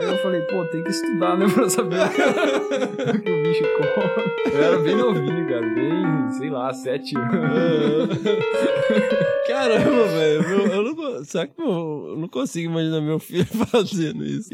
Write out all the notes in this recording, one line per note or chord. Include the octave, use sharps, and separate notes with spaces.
C5
B4
E4
E4
F4
F#4
F#4
G#4
G4
G#4
A4
A4
B4
C5
A#4
A#4
A4
A4
F#4
F#4
E4
F4
E4
D#4
D4
C4
A#3
A#3
C4
E4
A4
A#4
C#5
C5
C5
B4
C#5
D5
D5
D#5
D5
B4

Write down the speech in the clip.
Aí eu falei, pô, tem que estudar, né, pra saber o que o bicho come. Eu era bem novinho, cara. Bem, sei lá, sete anos. Caramba, velho. Eu não, será que meu- eu não consigo imaginar meu filho fazendo isso?